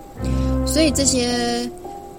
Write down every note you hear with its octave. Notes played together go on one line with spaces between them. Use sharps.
C2 A#2 C4
F2 C3